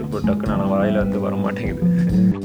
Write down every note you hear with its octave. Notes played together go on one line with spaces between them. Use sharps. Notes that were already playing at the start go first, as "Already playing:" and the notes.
G#3
G3
F3
F#3